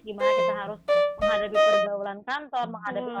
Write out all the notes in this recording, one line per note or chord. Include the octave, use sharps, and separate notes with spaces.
C5
D5
D#5
D#5